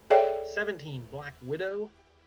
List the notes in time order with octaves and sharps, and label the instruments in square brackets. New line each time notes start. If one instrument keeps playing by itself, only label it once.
[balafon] G#4 A4 C#5 D5 E5 G5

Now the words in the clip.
17 Black Widow.